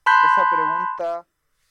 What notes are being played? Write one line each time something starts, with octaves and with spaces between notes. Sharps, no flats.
A5 B5 C6 F#6 G6 B6